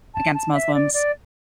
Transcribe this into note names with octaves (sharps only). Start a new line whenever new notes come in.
A5
A5
E5
D5
D5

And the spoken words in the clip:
against Muslims,